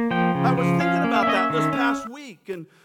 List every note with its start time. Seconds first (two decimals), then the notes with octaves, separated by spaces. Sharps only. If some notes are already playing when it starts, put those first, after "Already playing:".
Already playing: A#3
0.11 F3 G5
0.35 C#3
0.58 F3
0.80 C#4 F5
1.04 A#3
1.16 F5
1.23 E5
1.27 C#4 D#5
1.37 E5
1.50 D#3
1.73 C#4